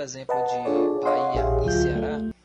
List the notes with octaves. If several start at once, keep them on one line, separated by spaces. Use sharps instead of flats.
B4 D#5 F#5 A5
D4 F4 G#4 A4 C#5 D5
C#5 D#5 F5 F#5 C6
A#1 G4 G#4 E5 F5
D2 F#3 F4 G6
A3